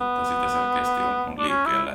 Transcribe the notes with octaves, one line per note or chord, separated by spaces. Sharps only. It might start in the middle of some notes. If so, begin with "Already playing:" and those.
Already playing: B3
D4
C#4
E4